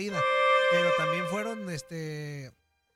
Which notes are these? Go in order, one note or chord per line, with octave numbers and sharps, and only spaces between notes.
C5 D5 D6